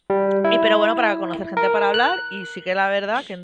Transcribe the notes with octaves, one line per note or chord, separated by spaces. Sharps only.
G3
E4
A#4
F#6